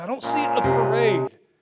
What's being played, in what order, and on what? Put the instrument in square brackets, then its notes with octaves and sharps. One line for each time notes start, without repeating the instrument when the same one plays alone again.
[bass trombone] A#2 [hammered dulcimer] C#3 G#3
[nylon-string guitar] C3 [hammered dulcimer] G#3 A#5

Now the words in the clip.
I don't see a parade,